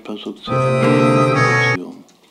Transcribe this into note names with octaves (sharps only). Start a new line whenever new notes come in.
C3 E5 G5 D#6
D3 A#3
B2 A3 C#4 D#5